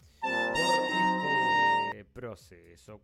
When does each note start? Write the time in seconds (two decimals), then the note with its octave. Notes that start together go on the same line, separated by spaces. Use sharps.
0.22 A#2 G3 C4 A5
0.54 D#3 F#3 C4 D#4 A#5
0.87 F#3 C4 D#4 A#5
1.20 D3 G3 C4 D#4 A#5
1.52 D3 G3 D4